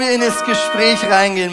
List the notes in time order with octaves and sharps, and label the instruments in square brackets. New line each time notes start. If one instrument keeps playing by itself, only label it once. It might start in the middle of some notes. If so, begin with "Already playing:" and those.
[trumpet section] D#4 F#4 D#5